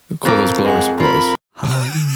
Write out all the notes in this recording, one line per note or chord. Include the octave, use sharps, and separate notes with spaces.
F2 A#4 D6
G#3 F#5
F4 A#4 B5